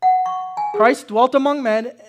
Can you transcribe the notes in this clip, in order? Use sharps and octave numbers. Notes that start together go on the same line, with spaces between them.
F#5
C#6
G#5
G#4